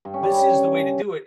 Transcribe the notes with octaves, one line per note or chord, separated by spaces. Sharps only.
G2
C#4
G3
C#4